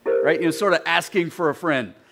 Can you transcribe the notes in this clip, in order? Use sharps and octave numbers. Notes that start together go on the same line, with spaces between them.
E4 G4 A4 A#4 C5 D#5